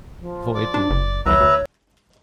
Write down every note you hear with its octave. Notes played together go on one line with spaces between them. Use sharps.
F3
D5
D4
F#1
C2 B4 C#5 E5 A#5
D2